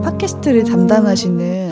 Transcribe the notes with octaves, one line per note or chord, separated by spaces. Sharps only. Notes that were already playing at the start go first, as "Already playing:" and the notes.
Already playing: F#2 C#3 G#3
A#3
A#3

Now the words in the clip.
팟캐스트를 담당하시는